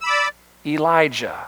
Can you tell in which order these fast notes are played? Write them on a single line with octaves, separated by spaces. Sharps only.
E6 B5 D6 D5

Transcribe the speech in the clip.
Elijah.